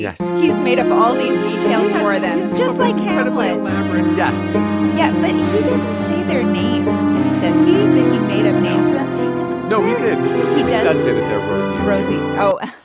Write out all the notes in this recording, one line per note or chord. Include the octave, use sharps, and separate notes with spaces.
F3 F4
G#3
D#4
C4 G#4
F3
F4
G#3
D#4
C4
F3
G#3
D#4
C4
G2 D#4
F3
G2
G#3
G2
F3
G2 D4
G#3
G2
F3
G2
G#3
C3 D#4
F3
F4
C3
B3
C3
F3
C3
B3
C3
F3 G4
C3
G#4
B3
F2 B4
D3
D4
G3
F2
D3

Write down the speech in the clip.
Yes. He's made up all these details has- for he them, just like incredibly Hamlet. elaborate yes Yeah, but he doesn't say their names. Does he? That he made up names for them? Because no he did he says that he he does- does, say that they're rosie and Rosie. Gilder. Oh,